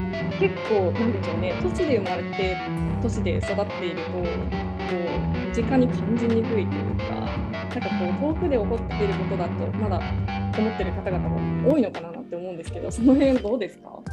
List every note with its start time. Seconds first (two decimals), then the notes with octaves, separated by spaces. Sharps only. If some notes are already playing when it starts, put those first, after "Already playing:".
Already playing: F#3
0.13 E2 E5
0.31 D5
0.41 F#3
0.57 C5
0.68 G2 B4
0.95 F#3 B4
1.23 A2 C5
1.50 A2 D5
1.78 F#2 E5
2.05 F#3 F#5
2.33 E2 F#5
2.60 E3
2.88 G2
3.15 G2
3.42 F#2 E5
3.69 F#3 C5
3.97 F#2 B4
4.24 F#2 A4
4.52 F#2 G4
4.79 F#3 G4
5.07 E2 D4
5.34 F#3 B3
5.62 E2 A3
5.89 F#3
6.16 G2 B3
6.44 G2 C4
6.71 A2 D4
6.99 A2 C5
7.26 F#2 D5
7.53 F#2 E5
7.81 F#2 G5
8.09 F#2
8.36 F#2
8.64 F#2
8.91 E2 F#5
9.18 F#3
9.45 G2
9.73 G2
10.00 G2 F#5
10.28 G2 G5
10.55 F#2 F#5
10.83 F#2
11.10 E2
11.38 E3